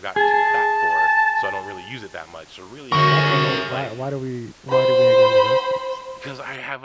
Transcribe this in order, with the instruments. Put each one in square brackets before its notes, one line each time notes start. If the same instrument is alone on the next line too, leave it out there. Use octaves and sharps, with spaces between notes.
[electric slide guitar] G#4 [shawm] A5
[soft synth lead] D3 [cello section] C#4 F#4 G#4 [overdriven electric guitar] A#4 E5 [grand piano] C#6
[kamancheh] C5 B5